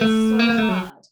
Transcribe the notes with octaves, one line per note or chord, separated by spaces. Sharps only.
A3
A#3
A#3
A3
F#3